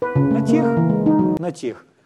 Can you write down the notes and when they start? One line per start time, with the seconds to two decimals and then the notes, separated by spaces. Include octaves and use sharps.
0.02 B4
0.16 C#3
0.31 A3
0.48 A#3
0.63 A#4
0.77 E3
0.90 G#3
1.06 D#4
1.19 F#3